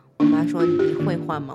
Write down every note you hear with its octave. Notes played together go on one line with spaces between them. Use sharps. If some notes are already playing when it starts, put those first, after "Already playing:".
D#3 A#3 D4
F4
G4
D#3 A#3 D4